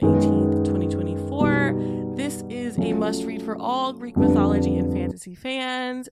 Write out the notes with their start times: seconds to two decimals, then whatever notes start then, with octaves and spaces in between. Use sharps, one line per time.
0.01 F#2 D#3 G#3 B3
1.39 B2 G3 B3 D#4 F#4
2.78 F#3 A3 C#4 F4
4.16 F2 D3 G3 B3 D4